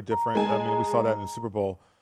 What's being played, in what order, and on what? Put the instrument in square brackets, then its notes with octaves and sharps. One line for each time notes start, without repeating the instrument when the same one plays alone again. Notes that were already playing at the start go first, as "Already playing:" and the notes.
[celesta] A#5
[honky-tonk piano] G#3 G#5 A5
[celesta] A#5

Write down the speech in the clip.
different. I mean, we saw that in the Super Bowl.